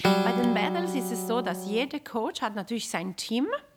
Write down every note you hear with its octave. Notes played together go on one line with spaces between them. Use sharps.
F#3 G3